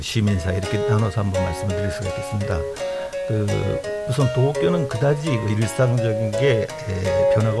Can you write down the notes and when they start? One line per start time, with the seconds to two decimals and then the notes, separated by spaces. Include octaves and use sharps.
0.27 E3
0.63 G#3 D#4 G#4
0.99 A#3
1.34 C#4 F#4 A#4
1.70 G#3
2.05 C#4 F#4
2.41 C#3
2.76 F#3 A#3 D#4
3.13 F#3
3.48 C#4 F#4 B4
3.84 G#3
4.20 D#4 A#4
4.55 C#3
4.91 E3 A#3
5.27 A#2
5.61 F#3 C#4 E4
5.97 F#3
6.33 C#4 E4 B4
6.69 D#3
7.05 F#3 C#4 G#4
7.40 C#3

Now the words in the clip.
시민사 이렇게 나눠서 한번 말씀을 드릴 수가 있겠습니다. 그 우선 도쿄는 그다지 그 일상적인 게 에, 변화가